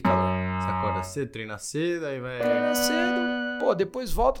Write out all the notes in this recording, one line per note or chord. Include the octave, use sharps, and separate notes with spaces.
F#2
B3 D5 F#6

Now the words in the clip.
calor. Você acorda cedo, treina cedo, aí vai. Treina cedo, pô, depois volta,